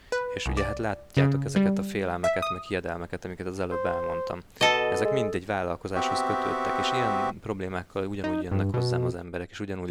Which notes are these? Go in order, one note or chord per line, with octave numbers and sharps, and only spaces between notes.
B4
C2
D5
C#3
G3
E5
D#6
C5
B2 A4 D#5
G#3
B3 C4 F#4 G4 E5
D#4
G2
B2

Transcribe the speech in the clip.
És ugye hát látjátok ezeket a félelmeket, meg hiedelmeket, amiket az előbb elmondtam. Ezek mind egy vállalkozáshoz kötődtek, és ilyen problémákkal ugyanúgy jönnek hozzám az emberek, és ugyanúgy